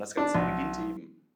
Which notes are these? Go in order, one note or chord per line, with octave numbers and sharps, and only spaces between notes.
D4
B1